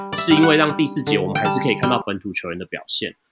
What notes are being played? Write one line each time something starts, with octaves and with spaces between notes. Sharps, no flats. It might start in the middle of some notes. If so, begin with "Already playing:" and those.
Already playing: G3
D5
E5
G3
G5
F#5
G3
D3
G5
G3 A5
G3 G5